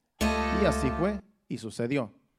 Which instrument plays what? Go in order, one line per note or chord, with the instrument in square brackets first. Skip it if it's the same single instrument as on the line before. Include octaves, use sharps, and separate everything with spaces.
[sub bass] C#2 [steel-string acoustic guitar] A3 C#5 D#5 [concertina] F4 G4 [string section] A4